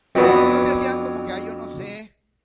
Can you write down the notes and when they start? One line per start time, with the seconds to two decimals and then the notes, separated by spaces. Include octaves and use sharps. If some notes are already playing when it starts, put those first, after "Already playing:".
0.15 F2 F#3 B3 D4